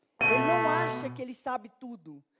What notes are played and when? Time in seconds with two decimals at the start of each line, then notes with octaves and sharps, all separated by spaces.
0.21 B2 A3 D#7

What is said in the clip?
Ele não acha que ele sabe tudo.